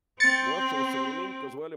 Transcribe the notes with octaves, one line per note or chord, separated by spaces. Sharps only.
C4 A6 C#7